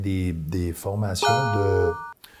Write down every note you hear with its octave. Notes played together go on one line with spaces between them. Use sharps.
G#4 F5 A#5 D6 F#6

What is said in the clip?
des, des formations de